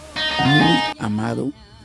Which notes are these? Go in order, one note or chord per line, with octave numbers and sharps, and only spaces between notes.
D#4
D#4
F#5
F4
D#4 G#5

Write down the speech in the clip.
muy amado,